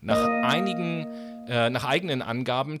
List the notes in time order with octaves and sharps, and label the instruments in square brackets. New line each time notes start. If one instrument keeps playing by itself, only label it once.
[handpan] A#3 D#5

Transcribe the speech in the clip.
Nach einigen äh, nach eigenen Angaben